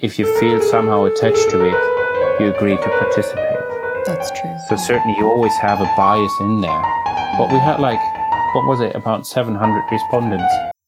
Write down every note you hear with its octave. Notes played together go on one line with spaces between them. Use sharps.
A4
A#4
A4
G#4
A4
G#4
A4
A4
A#4
B4
B4
C5
C#5
C#5
D5
C#5
A#4
B4
C5
C#5
D5
D#5
B4
A#4
B4
C5
C#5
G5
G#5
A5
A#5
A5
G#5
A5
C#6
C6
A#5
G#5
G5
G#5
A5
G#5
A5
A5
A#5
B5
A#5
A5
G#5
G5
F#5
F5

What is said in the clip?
if you feel somehow attached to it, you agree to participate. That's true. So yeah. certainly you always have a bias in there. But we had like, what was it, about 700 respondents.